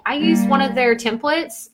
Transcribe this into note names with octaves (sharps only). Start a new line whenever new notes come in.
G3 A#3